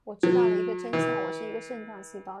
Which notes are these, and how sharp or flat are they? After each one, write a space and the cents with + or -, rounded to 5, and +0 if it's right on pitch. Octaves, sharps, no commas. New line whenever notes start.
F#3 -40
E3 -40